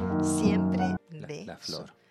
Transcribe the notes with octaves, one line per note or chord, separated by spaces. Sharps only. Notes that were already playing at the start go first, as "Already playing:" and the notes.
Already playing: F#2 A#3
D#3
F#2
F#5